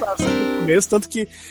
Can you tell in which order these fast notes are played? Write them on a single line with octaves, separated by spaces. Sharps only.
D#4 C4 A#4 D4 G4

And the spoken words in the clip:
cena do começo, tanto que